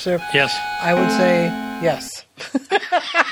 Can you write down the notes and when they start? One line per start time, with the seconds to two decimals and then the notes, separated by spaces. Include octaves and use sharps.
0.18 F#5 G#5
0.97 A3 C4